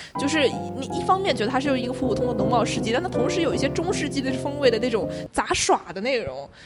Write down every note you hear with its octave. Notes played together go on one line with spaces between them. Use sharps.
G2 D#3 G5 B5
G5 B5
G2 F3 F5 G#5
D2 C3 F3 F5 G#5
C2 C3 F3 B4
C2 C3 F3 C5
B4
D2 C3 D#3 C5
C5
B4
C2 C3 D#3 C5
C2 B2
F2 D3 F3 B4 D5
D2 C3 F3
C2 C3 F3
F2 C3 F3 C5 D#5
D2 D3 F3 B4 D5
F2 D3 F3 C5 D#5